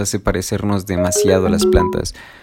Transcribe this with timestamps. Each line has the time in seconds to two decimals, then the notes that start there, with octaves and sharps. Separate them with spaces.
0.97 D#5
1.16 G#4
1.28 A4
1.46 G#3
1.61 F#4
1.79 B5